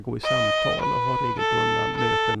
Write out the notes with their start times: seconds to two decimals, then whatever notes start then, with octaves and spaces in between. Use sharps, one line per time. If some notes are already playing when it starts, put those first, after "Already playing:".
0.24 D#5
0.81 B4
1.39 A4
1.97 A4